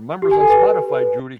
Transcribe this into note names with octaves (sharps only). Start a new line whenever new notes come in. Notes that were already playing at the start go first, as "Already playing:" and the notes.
G4
G#5
A4
B4